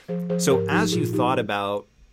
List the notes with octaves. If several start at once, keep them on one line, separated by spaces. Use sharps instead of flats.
F3 G#4 C5
F3 G#4 C5
G#2 G4 A#4
F3 D#4 G4
A#2 F4 G#4
F3 D#4 G4